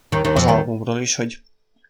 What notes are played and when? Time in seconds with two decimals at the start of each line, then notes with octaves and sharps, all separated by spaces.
0.12 D#2 D#3
0.25 D#2 D#3
0.36 F2 F3
0.48 D#2 D#3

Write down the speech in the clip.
az albumról is, hogy